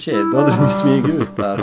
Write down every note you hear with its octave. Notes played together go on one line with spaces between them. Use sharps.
E4
D4
F#3
G3